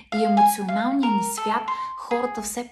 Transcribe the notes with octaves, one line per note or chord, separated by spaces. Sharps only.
F5
G#5
F5
A#4
A4
C6
G#4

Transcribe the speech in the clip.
и емоционалния ни свят, хората все